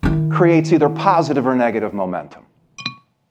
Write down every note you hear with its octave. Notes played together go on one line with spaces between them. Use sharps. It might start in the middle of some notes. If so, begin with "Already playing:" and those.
D#3 E4